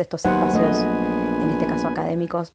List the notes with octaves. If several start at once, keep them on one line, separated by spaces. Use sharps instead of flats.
D#2 F#3 B3 B4 C5 F#5 G#5
A#1 A3 D#5